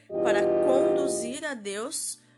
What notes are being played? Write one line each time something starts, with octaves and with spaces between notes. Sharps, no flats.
E2 G2 F4 G4 D#5